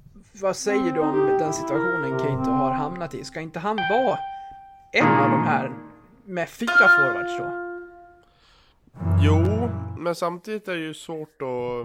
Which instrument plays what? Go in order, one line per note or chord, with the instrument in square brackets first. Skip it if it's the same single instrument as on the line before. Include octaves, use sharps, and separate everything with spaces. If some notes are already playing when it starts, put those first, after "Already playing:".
[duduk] C4
D#4
G4
E4
A#4
C3
C4
[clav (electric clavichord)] G5
A#2 D#3 G#3 A#3 D4
[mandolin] F4 F6
[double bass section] F#2 A#2 E3